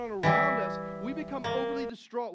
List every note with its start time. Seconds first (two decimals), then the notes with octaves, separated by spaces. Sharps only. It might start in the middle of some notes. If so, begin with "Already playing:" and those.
0.23 E3 G3 E4
1.44 A#3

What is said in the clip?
on around us, we become overly distraught.